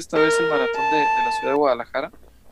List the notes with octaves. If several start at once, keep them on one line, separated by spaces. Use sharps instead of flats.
A#4
A5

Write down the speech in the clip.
esta vez el maratón de, de la ciudad de Guadalajara